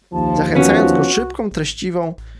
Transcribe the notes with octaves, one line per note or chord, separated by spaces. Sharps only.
D#2 F3 A5
B3 C#4 F#4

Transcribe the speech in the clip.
zachęcając go szybką, treściwą,